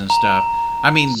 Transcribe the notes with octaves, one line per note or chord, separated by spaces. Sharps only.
A#5